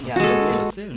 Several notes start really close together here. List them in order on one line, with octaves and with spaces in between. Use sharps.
F#4 G#3 A4